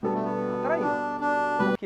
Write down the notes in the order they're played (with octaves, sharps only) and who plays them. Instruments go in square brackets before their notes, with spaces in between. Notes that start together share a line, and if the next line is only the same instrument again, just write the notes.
[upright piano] B2 G3 D4 A4 [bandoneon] B3
[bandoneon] A3
B3
D4
D4
[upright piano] B2 G3 [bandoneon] B4